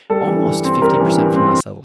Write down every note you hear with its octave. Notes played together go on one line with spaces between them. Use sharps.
G3 A4
E3
G2
C4
G3 A#4
E3
G2
C4